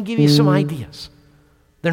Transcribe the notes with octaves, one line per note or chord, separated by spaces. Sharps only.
D3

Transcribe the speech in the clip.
give you some ideas. They're